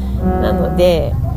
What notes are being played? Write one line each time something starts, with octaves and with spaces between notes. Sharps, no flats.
E2 F#3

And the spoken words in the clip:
なので